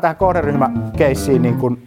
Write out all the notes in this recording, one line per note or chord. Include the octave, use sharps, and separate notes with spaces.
G1
G#2
A#3
A2
D#2
G2
E3
C3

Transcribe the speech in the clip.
tähän kohderyhmäkeissiin niin kuin,